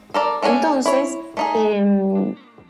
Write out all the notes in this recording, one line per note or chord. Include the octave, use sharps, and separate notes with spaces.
A4 A#4 D5
A3 C#4 D4 A#4 G#5
E4 C#5
A3 D#4 G#4